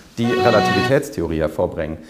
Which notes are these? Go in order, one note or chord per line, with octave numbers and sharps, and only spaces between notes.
B2 F#3 F#4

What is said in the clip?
die Relativitätstheorie hervorbringen.